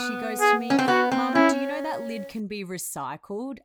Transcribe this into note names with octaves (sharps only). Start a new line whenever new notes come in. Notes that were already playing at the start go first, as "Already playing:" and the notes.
Already playing: B3
G#4
C#4
C4
B3 F#4
C4
C#4 E4